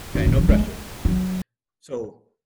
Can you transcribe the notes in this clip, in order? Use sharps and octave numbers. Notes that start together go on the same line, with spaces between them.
F#2
A#2
F#3
G#3
F#3